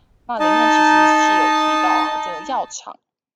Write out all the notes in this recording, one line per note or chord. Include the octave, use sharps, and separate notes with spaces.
D#4 D#5 A5